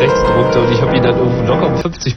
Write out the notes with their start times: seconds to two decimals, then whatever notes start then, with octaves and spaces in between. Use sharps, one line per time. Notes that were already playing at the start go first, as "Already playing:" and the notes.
Already playing: G#2 D#3 F#3 A3 A#4 B4
0.08 C5
0.24 G#2 D#3 F#3 A3 C5
0.49 A#4
0.55 B4
0.87 F2 C#3 E3 G3 A#3 B4
1.49 F2 C#3 E3 G3 A#3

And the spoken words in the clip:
rechts druckte und ich habe ihn dann locker um 50